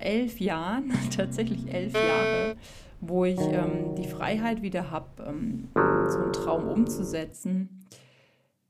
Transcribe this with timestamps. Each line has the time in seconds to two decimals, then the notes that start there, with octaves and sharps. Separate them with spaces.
0.93 C3 G3 A#3
1.95 A3
3.38 D#3 F#3
5.76 G1 F3 F#3